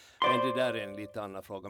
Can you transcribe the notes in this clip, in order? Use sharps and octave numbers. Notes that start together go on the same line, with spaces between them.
C5 D5 C6